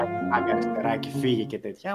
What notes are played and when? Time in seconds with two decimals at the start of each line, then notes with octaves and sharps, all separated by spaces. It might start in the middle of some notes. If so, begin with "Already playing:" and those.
Already playing: F3 F4
0.21 F#2
0.37 F4
0.52 A#3
0.83 C#3
1.14 C#3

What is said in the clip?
και ναι. χάνει αριστερά και φύγει και τέτοια.